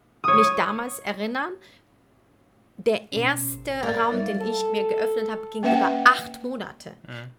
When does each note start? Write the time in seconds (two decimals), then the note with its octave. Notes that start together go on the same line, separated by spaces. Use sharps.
0.24 C#5 D#6
3.12 B2 C#4
3.52 G#1
3.83 A#3 D5
4.11 G3 D#4 C#5 E5
4.41 A4
5.63 A#3 C#4 B4 E5 F#5 G5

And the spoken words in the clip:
mich damals erinnern, der erste Raum, den ich mir geöffnet habe, ging über acht Monate. Mhm.